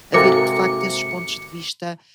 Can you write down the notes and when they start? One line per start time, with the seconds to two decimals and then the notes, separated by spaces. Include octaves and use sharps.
0.14 G#2 C3 A#3 F#4 A4 A#4 D6 C#7